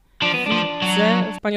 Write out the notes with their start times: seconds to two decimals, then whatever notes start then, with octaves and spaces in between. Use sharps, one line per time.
0.22 F3 D4
0.34 B3
0.46 D4
0.52 F3
0.82 F#3